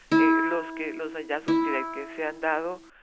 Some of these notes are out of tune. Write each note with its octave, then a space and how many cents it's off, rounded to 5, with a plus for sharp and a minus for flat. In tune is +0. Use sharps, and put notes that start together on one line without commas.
E4 -25
E4 -5